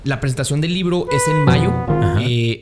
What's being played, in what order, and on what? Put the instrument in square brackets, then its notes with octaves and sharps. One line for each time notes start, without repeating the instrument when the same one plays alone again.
[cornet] B4
[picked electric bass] F2 B2 F3 [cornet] B3
[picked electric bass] G#1 D#3 [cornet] F4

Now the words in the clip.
la presentación del libro es en mayo. Eh,